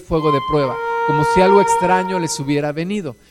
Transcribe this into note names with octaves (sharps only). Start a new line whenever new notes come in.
C6
A#4